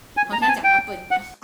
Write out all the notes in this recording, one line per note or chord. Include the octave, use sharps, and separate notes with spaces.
G#5
A#5
A5
G#5
G5
F#5